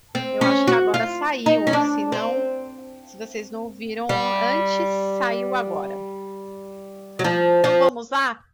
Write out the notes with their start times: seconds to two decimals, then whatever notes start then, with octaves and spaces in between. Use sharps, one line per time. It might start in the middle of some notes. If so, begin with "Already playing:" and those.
0.15 C4
0.41 C#4
0.67 F#4
0.94 F4
1.46 D#4
1.67 C#4
1.73 D4
2.12 C4
4.09 G3
7.19 F#3
7.24 F3
7.64 F3